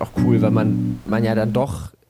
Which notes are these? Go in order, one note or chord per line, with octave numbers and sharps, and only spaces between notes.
A#2 F#3 B3 D4
G#3